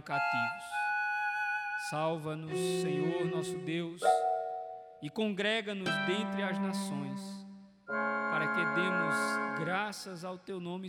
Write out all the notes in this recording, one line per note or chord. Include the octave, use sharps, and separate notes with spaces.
F5 G#5 A5 F6
G#5 F#6
F3 F#4
A#4 B4 D5 E5 F#5
G3 E5 G5
C#3 A3 C#4 C5 C#5 F6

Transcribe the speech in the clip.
cativos. Salva-nos, Senhor nosso Deus, e congrega-nos dentre as nações para que demos graças ao teu nome